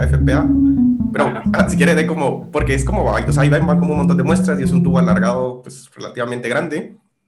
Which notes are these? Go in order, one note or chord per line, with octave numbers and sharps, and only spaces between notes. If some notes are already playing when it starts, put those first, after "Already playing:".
Already playing: D2 C#3
C#4
D4
C#4
C#4
B3
A3
G#3
F#3
F3
B1 B2
D3
F3
F3
F#3
F3
F3
F#3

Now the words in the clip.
FPA. Pero ah, si quiere de como, porque es como, o sea, ahí van como un montón de muestras y es un tubo alargado, pues relativamente grande.